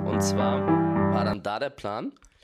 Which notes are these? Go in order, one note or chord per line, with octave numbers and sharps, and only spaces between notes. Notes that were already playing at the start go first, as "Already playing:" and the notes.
Already playing: G2 E3
G2
G3
E3
G2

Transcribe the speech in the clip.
Und zwar war dann da der Plan,